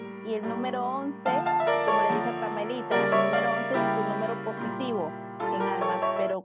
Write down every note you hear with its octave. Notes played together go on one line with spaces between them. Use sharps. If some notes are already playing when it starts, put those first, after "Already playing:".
Already playing: A2 G3 A#3 A#4
A2 G3 A#3
D3 F3 A#3 F5 A5
F5 A5
E5
A#4 D5
A4 C#5
D3 F3 A#3
C#3 G3 A#3 A#4 D5
C#5 E5
D5 F5
C#3 G3 A#3 E4 G4
A#2 G3 A#3
A#2 G3 A#3 F4 A4
G4 A#4
A4 C#5
C#5 E5
E5